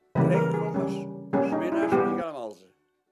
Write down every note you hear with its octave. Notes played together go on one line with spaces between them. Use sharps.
C#3 E3 G3 A#3 B4
A#4
G#4
G3 C#4
G3 A#3 C#4 G#4
D#4
E4
G#4
G3 B3 G4